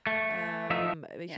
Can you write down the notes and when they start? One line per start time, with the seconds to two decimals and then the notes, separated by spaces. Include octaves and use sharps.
0.07 A3
0.70 F3 D#4 E5